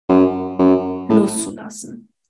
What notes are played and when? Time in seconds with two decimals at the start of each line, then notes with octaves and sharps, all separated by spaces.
0.09 F#2
0.59 F#2
1.10 A2